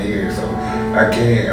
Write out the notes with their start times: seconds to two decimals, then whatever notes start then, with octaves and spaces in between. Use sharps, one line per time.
0.20 A3 F#4
0.37 E4
0.44 A2
0.52 F#4
0.67 A3 A4
0.91 A3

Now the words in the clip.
hear. So, I came.